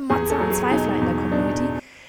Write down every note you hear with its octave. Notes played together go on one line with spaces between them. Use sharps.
E2 G#4
A4
F#3
G#4
B2 D#4
E2
B2 D4